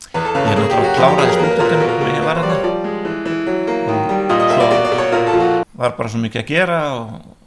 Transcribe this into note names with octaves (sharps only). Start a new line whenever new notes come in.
E2 B4
A4
C#3 B4
A4
A#3 G#4
G4
F#3
F#4
F2 G4
G4
F#3 G#4
A#4
B4
A#3 A#4
B4
A#2 A#4
B4
A#4
B2 B4
A#4
B2
A#3 B4
C5
G3 D5
C#5
F3 D5
G#3
E3
E3
F#3
A#3
D#3
G3
A#2 D#5
D#5
A#3 E5
D5
B2 D5
D5
B2
C#5
A#2 A#4
A4
F3
F#4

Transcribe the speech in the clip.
ég er náttúrulega kláraði stúdendin með ég var hérna og svo var bara svo mikið að gera og